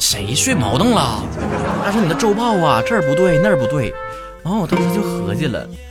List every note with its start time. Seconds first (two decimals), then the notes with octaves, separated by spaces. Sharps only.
0.10 C#2 G2
0.51 A#1 E2 D#3 E3 B3
0.96 G#1 D#2
1.37 D2 F3 G#3
2.08 C#4
2.49 C5
3.93 A4
4.72 F3 A#4